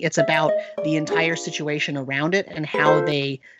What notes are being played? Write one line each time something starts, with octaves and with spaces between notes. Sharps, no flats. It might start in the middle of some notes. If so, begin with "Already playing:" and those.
E5
D#5
D5
D4 F4 G#4 B4
B4
F4 A4 C5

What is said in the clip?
It's about the entire situation around it and how they